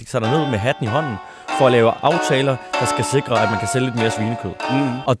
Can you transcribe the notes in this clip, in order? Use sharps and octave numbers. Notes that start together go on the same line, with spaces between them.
D#3 A3 D4 G4
A3 C4 F#4
D#3 A3 C4 G4
F#3 A3 D#4 F#4
F#3 A3 D4 A4
A#3 F#4 A#4
F#3 A#3 D4
A3 D#4 G4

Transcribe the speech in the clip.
de tager ned med hatten i hånden for at lave aftaler, der skal sikre, at man kan sælge lidt mere svinekød. Mm. Og